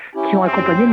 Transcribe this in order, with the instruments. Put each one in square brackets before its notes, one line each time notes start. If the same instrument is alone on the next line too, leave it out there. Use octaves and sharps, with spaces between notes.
[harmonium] C#4 E4 G4
[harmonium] F#2 [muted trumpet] C4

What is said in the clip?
qui ont accompagné le